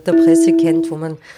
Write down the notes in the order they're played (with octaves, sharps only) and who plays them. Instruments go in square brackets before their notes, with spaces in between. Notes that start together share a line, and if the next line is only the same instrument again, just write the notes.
[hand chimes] E4